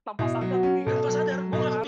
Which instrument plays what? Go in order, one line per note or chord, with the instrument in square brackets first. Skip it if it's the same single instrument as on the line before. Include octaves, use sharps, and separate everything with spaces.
[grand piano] B2 [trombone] E4
[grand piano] F#3
[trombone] F#4
[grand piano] C#4
[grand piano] B2 [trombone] A4
[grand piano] F#3
F#3
[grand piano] B2 [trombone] A4